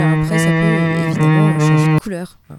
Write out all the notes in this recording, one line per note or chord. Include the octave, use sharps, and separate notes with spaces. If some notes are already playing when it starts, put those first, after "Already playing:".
Already playing: D#3
E3
D#3
D#3